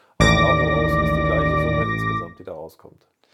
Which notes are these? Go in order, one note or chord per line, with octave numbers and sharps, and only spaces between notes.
A1 D#2 D5 D6 A#6